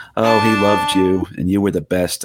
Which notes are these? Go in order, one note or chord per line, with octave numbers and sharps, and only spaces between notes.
D4 A5